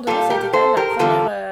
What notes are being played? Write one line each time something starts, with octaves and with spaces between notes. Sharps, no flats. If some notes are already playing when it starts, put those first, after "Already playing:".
A#2 G3 F4 A4
G4 A#4
A4 C5
G4 A#4
E2 D3 G3 F4 A4